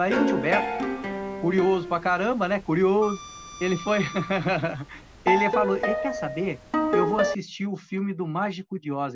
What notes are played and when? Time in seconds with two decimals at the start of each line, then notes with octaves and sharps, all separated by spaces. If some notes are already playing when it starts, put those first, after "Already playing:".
0.11 A3 C#4 F#4 A#4 C5
0.52 A#4 F5 F#5 G#5 A5
0.80 C4 G4
1.04 G3
1.58 F4
3.02 D6
5.27 A5
5.53 B4
5.83 D#5
6.74 D#4
6.93 G#4
7.19 D5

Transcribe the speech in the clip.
Aí o tio Beto, curioso pra caramba, né? Curioso, ele foi, ele falou, e quer saber? Eu vou assistir o filme do Mágico de Oz.